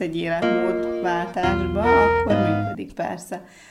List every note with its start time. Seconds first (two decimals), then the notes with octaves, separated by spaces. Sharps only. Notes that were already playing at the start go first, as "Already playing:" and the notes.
0.42 A#3 F4 D#5
1.43 B1 E2 F4
1.84 A#4
2.30 G#2 B3 D#5 F5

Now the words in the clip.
egy életmód váltásba, akkor működik persze.